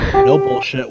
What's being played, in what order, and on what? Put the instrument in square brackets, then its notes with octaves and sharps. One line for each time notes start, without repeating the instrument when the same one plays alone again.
[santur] G4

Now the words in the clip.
no bullshit.